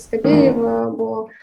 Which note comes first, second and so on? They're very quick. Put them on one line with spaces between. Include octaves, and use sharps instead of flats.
D#3 A2 E2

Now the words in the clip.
Скабєєв, або